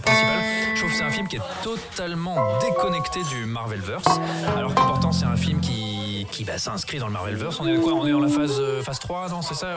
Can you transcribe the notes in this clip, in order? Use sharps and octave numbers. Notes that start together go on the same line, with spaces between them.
A3
C5 E5 B5 C6
F#5 C#6
E3 F#4
F#1 G#3
C4
F1
A2
E4
D4
G#4